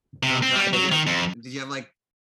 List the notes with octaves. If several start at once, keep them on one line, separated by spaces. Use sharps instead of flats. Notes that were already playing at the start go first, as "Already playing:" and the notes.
C3
C4
G3
F#3
D#3
F2